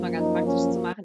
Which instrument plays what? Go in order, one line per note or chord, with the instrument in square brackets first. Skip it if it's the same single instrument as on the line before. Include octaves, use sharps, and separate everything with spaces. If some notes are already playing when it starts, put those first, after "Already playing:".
Already playing: [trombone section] F#2 F3 A#3
D#4
C#4